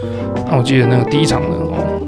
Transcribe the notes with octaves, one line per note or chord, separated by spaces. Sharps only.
A#2
G3 C4
B2
G#3 C4 E4
C#3
F#3 A#3 D4
A2
E3 A3 C4 E4
D3
F3 G#3
D#3
G3 A#3 D#4